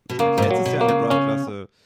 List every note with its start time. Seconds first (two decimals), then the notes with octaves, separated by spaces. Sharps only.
0.09 B2
0.19 C#3 A#3
0.38 G#2
0.42 A#2
0.51 F#3
0.65 B2
0.81 A#3
0.88 C#3
1.10 C#3 C#4